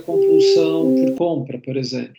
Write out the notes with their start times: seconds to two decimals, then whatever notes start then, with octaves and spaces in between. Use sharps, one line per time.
0.13 G4
0.82 C4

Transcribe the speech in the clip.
compulsão por compra, por exemplo.